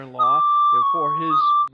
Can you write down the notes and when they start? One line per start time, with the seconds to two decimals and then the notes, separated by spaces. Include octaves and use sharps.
0.19 D#6
0.23 D6
0.82 C#6
1.31 D#6
1.41 D6